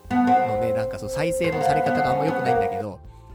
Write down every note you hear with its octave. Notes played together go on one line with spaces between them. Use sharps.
B3
C4
C4
B3
A#3
B3
B3
C4
C#4
B3
A#3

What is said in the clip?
のね、なんかそう再生のされ方があんま良くないんだけど、